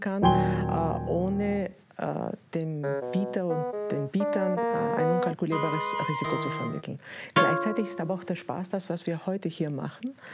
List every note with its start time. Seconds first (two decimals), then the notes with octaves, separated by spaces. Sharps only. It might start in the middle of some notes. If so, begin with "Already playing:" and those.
0.22 D#1 F#3 G5 G#5 C6 G7
2.83 C#3
3.01 B2
3.49 B3
3.73 G#3
4.20 D4
4.57 A#3
4.98 B3
5.52 G#3 B4 C6
6.24 D#3 E4 A#4
7.36 F4 C#5